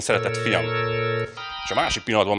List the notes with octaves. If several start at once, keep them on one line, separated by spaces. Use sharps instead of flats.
A#2 A4 A#4 C#5 E6
G5 A#5 B5 D#6 F6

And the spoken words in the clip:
szeretett fiam. És a másik pillanatban